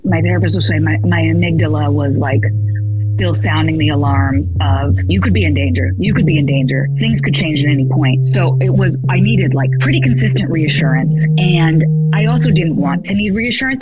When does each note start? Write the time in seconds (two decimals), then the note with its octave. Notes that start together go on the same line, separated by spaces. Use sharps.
0.09 G#2
1.58 G#2
2.32 G#2
3.81 G#2
4.06 F#2
4.32 F2
4.56 F#2
4.70 F2
4.83 F#2
6.06 C#3
6.17 D#3
6.28 C#3
7.55 C3
9.04 C3
10.54 C#3
10.67 C#3
10.78 D#3
11.03 D#3
12.77 F3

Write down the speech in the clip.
My therapist was saying my, my amygdala was like still sounding the alarms of you could be in danger. You could be in danger. Things could change at any point. So it was I needed like pretty consistent reassurance and I also didn't want to need reassurance.